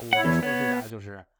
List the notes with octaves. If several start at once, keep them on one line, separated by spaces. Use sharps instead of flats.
E4 C#5 F#5
E2
B3 C#5